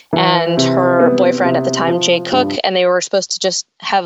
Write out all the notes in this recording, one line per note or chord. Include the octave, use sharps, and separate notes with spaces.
E3
C3
B3
C3
F3
G2